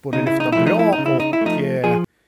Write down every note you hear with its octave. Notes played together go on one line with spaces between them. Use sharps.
C#3 D#4
E4
D#4
F3 A3 E4
D#4
E4
D#4
C#3
E4
D#4
E4
F3 A3 D#4
F3 G#4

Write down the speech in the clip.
Både lyfta bra och eh,